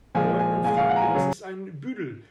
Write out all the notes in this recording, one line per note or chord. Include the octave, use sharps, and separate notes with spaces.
A#2 F3 G#3 G#5
G#5
A#2 F3 G#3 G#5
F5
F#5
A#5
G#5
C#3 F#3